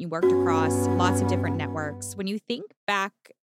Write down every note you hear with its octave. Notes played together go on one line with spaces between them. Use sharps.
G2 B3 C#4 F#4